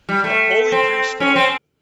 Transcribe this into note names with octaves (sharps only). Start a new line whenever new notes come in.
G3
A3
C4
C#4
C4